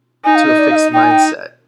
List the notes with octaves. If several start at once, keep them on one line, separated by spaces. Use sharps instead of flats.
D#4 G#5
F5
D#5
D5
F5
D#5
D#4 G5
G#5
G5